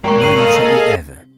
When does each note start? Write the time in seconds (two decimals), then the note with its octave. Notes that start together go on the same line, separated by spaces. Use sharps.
0.04 G#3 A#3 A#4 G5 C#6
0.20 G1 A#2 C7 D#7 F#7
0.36 A4 D#5 F5
0.65 G#4